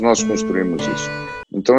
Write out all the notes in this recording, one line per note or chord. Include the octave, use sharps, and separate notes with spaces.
A3
D3 B4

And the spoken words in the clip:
nós construímos isso. Então